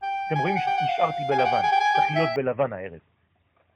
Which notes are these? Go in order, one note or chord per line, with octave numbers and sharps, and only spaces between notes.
G5
G#5
G5
F#5
G5
F#5
F5
F5
G#5
G5
F#5
G5
G#5
G5
G#5
G5
E5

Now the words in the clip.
אתם רואים, נשארתי בלבן, צריך להיות בלבן הערב.